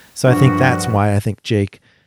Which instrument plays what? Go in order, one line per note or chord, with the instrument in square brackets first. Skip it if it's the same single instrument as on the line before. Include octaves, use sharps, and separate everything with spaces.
[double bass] G2 F3 [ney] D4 [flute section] F#4 A#4 B4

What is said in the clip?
So I think that's why I think Jake